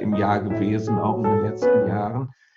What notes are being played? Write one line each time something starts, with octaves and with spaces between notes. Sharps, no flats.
A2 D#4 D#5
F#3
A2 E4 E5
A2
A2 G#4
F#3
A2 A4
F#3
B3 C#4 B4
A2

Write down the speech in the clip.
im Jahr gewesen, auch in den letzten Jahren,